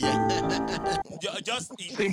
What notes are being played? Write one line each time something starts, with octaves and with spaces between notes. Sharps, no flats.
A2 G4
A1
G4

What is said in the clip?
Yeah. just in, Simple.